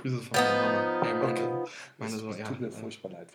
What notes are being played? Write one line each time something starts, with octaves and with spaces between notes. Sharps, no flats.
F3 B3 D#4